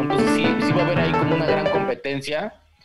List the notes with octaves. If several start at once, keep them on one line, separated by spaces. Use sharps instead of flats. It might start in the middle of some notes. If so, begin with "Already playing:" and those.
Already playing: D3
G4
A3
D4
A3 B3
D4
D3
D4
E2
A4
D3
B4
G3 B4
D5
G3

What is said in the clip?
Entonces sí, sí va a haber ahí como una gran competencia